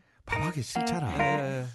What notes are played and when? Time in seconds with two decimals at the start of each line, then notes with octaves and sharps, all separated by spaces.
0.32 D#4 A#4
0.76 A#3 F#5
1.19 F4 A#4 F5